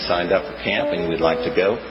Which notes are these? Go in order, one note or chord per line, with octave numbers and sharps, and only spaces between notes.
D3
D4
G#3
B3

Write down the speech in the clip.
signed up for camp and you would like to go,